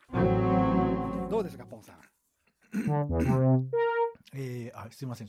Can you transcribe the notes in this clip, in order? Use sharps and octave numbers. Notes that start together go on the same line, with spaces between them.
A1 F#3 C4
D3
E2
C3
A#4